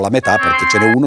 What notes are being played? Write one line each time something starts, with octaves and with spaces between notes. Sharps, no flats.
C#5
C4
C6
G#5